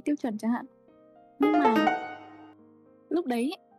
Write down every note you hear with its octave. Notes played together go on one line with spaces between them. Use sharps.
G#4
F4
A4
D#4
F#5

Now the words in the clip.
tiêu chuẩn chẳng hạn. Nhưng mà lúc đấy